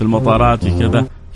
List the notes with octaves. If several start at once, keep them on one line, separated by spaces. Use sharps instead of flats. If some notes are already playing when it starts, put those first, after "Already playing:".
C3
A#1
F2
C3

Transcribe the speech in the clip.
المطارات في كذا